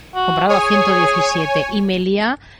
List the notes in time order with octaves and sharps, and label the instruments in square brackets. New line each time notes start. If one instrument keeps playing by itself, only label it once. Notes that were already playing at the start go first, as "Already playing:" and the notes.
[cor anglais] F#4
[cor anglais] G#4 [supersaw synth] C#5 G#5